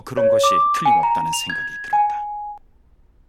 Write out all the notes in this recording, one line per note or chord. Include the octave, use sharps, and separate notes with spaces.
C#5
D6
G#5
A#5
F7
G#6
G#5